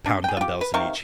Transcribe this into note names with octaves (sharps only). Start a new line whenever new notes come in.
D4
G#4 G5
F4 G4
B4
C3 D#3 F5 C#6